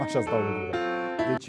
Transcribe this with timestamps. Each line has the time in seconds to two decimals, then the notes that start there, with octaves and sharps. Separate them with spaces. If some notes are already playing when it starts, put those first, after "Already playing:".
Already playing: D#4
0.27 F#3 A4
0.73 C4 F4
1.18 A3 E4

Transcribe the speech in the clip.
așa stau lucrurile. Deci